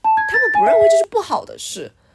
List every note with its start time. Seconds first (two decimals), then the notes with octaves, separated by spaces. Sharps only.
0.04 A5
0.17 G#6
0.34 A6
0.55 G#5
0.66 E5
0.81 E5